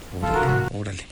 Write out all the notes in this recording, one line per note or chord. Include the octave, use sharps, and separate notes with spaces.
F3 F4 A4
D#3 F#4 A#4
C3
A2 F#4